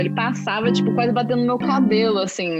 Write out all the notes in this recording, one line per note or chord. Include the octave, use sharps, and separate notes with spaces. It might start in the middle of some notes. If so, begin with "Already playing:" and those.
Already playing: D3 G3 D4
D3 G3 D4 F4
G3 C4 E4